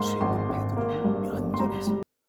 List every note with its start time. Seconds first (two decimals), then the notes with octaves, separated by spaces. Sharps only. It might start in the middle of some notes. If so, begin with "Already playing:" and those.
Already playing: G#2 A#3 C6
0.21 G#1 C6
0.49 G#1
0.77 A#3
1.04 G2
1.32 G1
1.54 C6
1.59 G3 A#5
1.87 G3